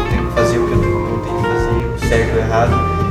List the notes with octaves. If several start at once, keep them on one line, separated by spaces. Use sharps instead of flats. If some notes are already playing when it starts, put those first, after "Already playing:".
Already playing: F3 D#4 C#6
D#6
F3
C#6
G#3 C#6
D#4 B5
F3 A#5
F#5
F3